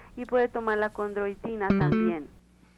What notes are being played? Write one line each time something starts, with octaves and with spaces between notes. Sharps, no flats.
G3
D3
A3